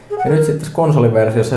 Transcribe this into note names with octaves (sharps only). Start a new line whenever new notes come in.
G#4
F#5
A#4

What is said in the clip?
ja nyt sitten konsoliversiossa